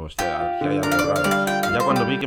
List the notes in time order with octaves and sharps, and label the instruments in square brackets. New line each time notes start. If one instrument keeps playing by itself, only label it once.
[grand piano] F4 [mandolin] G4
[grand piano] F4
D3
[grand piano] D4 [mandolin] A#4
[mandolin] F5
D5
[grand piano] D3
[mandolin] F5
[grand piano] G3 [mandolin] D5
[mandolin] F5
[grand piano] F4 [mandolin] G5
[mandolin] F5
[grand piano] F4
[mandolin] C5
[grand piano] G3
[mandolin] G4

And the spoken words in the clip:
hostia, aquí hay algo raro. Y ya cuando vi que